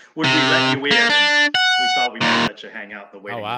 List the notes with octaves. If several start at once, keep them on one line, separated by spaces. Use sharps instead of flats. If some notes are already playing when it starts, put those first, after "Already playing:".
C3
A#3
D4
F#5
D#2 A#2